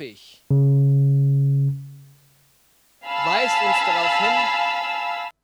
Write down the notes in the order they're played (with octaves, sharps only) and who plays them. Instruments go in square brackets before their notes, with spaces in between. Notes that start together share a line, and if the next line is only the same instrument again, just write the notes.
[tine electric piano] C#3
[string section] F5 G#5 A5 B5 E6